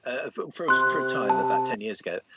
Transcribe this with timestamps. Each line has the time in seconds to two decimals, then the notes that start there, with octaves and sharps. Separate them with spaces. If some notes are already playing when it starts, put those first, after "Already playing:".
0.68 C3 C6 F#6
1.30 A5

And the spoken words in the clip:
Uh, for, for for a time, about ten years ago,